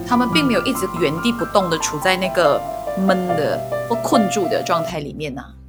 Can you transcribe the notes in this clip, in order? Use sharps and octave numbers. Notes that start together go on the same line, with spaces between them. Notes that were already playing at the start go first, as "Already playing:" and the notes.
Already playing: A2 F3
B5 D6
D6 F6
D6 F6
C6 E6
C6 E6
D6 F6
E6 G6
C6 E6
B5
A5 C6
G5 B5
E5 G5
D5 F5
E5
D5
D5 F5
B2 G3 D5 F5
E5
D5
E5
D5 F5
E5
E5